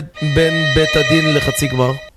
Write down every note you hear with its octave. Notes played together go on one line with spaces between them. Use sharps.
D#5 B6